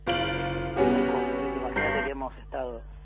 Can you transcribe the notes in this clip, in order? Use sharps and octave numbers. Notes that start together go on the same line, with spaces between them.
F#1 F4 D7 F#7
C3 G3 B3 C#4 F#4 G4
G2 G6 C7